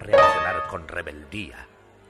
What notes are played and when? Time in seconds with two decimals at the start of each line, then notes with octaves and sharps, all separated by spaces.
0.13 C#5
0.18 D#5
0.23 A5